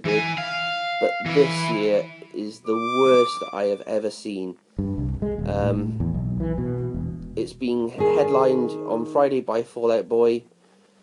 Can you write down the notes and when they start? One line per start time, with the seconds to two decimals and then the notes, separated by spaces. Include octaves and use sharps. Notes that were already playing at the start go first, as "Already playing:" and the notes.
0.05 E3 G#5
0.38 F5
1.26 E3 E4
2.67 D6
4.79 G2
4.98 C2
5.22 G#3
5.39 D#1
5.62 A2
6.00 E2
6.14 B1
6.40 E3
6.58 B2
6.94 E1
7.98 D#3 G#4